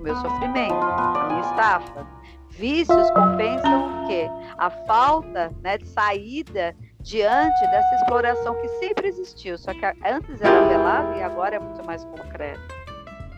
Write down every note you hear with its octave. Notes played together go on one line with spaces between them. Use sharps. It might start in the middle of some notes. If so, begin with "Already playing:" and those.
B3
B5
G5
D#5
F3
F4
B3
D5
G#5
G#5
A#5
F4 E5
F#3
C#4 A#5
F#5
A#4
G#3 E4 F4 G4 G#4 A#4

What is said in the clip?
meu sofrimento, a minha estafa. Vícios compensam o quê? A falta né, de saída diante dessa exploração que sempre existiu, só que antes era velado e agora é muito mais concreto.